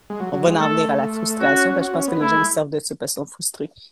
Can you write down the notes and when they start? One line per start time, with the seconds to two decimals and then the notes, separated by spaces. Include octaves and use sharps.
0.10 G#3
0.20 F#3
0.34 F#3
0.47 G#3
0.60 A3 A4
1.40 C#4 F#4
1.81 F#4
1.94 C#4
2.08 B3
2.21 A3 E4
2.35 G#3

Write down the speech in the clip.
on va en venir à la frustration, parce que je pense que les gens, ils se servent de ça parce qu'ils sont frustrés